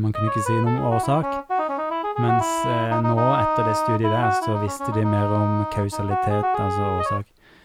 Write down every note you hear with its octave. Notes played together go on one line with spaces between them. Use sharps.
D#5
C#5
B4
A4
G#4
F#4
E4
C#4
F#4
D#4
C#4
D#4
E4
G#4
G#4
F#4
E4
D#4
D#4
D#4
E4
F#4
E4
D#4
C#4
C#4
D#4
D#4
D#4
F#4
G#4
F#4
G#4
D#5
C#5